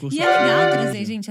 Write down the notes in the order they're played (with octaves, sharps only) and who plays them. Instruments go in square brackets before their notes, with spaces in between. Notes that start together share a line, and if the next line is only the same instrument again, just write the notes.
[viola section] F4 G4 F#5 [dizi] D5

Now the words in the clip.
E é legal na trazer, gente.